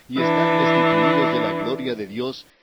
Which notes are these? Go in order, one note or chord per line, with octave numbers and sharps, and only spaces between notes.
E3 D4